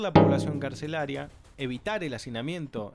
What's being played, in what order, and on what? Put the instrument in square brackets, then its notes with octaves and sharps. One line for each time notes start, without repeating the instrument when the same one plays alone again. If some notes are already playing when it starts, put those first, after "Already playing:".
[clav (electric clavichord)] G#2 E3 G3 C#4 D#4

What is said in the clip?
la población carcelaria, evitar el hacinamiento